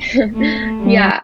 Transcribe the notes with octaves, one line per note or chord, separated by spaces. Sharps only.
A3
G3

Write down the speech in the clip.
Yeah